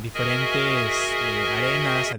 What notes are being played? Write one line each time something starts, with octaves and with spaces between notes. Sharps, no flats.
F#4 G#4 A#4 D#5 E5 G#5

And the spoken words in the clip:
diferentes eh, arenas, a